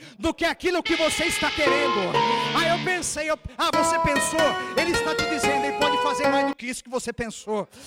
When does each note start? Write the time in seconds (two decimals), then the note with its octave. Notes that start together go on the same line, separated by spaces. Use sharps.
0.86 G#4 A4
1.67 F4 A#4 C5
2.14 D2 D3 A#4 A#5 B5
3.73 E4
4.16 D#5
4.39 F#4
4.78 A5
4.94 A#4
5.19 F5
5.43 G#4
5.81 B4
6.24 C#4